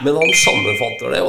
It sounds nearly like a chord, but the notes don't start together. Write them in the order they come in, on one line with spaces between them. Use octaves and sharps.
D7 D#7 G7 C7